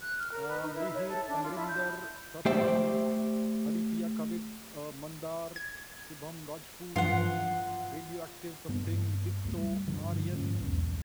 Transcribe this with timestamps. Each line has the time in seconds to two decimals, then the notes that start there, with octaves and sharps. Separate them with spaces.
0.01 F#6
0.18 F6
0.32 A#4
0.48 B4
0.62 D#4
0.76 E4
0.93 C#5
1.08 A4
1.28 D4
1.43 F4
1.56 E4
1.67 G6
2.45 A3 G4 C5 D5 E5 G5
5.56 G#6
6.96 G2 E3 F3 F4 F#5
8.68 G2 A#3 B3
9.45 C#2 A3
9.57 G3
9.87 G2 D3 F3
10.32 G#2 A#3 C4 C#4
10.60 B1 E2